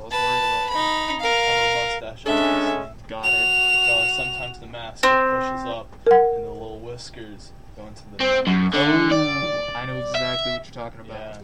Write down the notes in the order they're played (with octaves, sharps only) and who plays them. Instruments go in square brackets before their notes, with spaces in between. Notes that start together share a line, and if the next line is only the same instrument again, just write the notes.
[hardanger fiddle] B4 A5
D#4 B5
A#4 F5
[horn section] G#3 A3 C#4 [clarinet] D4 [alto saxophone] A4 [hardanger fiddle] E5
[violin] F#4 F7
[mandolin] C4
[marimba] A#4 F#5
[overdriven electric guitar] C4
F#2
D3
D5
E5